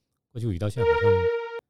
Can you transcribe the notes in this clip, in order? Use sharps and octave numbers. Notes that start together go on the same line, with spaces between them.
A#4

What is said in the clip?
怪奇物语到现在好像